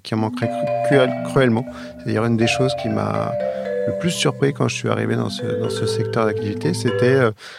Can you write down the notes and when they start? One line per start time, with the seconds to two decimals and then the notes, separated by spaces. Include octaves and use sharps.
0.18 B3
0.42 B2 D5 F5
0.67 B2 D5 F5
0.92 B3 E5 G5
1.17 F3
1.42 B3
1.67 D2
1.91 D2
2.16 C3
2.41 F2 D5 F5
2.66 F2
2.78 E5 G5
2.91 G3
3.15 F2 D5 F5
3.40 G3 C5 E5
3.65 G3 B4 D5
3.90 B2
4.15 B2
4.40 B2
4.65 B2
4.90 B3
5.14 G3
5.39 B3 B4
5.52 A4
5.64 A2 G4
5.77 A4
5.89 A2
6.13 G3 A4
6.39 B3
6.63 A2
6.88 B2 G4 B4